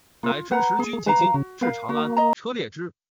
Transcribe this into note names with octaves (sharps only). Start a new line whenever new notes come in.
A#3 F4
A#3 B4 F#5 A#5
B3 G#4
A#3
G#3 B4 F5 A#5
F3
C#3 F#4
B3 A#4 F5
A#3 F#4
D#5 A#5